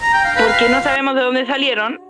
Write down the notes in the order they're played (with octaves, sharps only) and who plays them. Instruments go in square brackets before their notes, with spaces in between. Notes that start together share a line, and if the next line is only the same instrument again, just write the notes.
[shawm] A#5
G5
F5
B4
F5